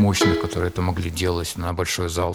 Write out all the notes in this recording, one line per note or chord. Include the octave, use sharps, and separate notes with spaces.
E4 G#4 B6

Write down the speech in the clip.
мощных, которые это могли делать на большой зал.